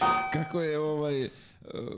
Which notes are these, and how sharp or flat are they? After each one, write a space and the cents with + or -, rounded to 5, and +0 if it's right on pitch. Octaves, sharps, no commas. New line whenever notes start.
G5 -40 A#5 +0 D#6 +0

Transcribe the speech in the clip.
Kako je ovaj uh,